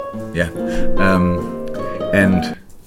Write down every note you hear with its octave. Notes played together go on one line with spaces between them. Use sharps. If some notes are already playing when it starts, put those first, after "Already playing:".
Already playing: C#5
A2
F3 A#3
F2 C5
C3 D#3 A#3
D#5
F2 C#5
C#5
D#5
C3 D#3 A#3 D#5
F#5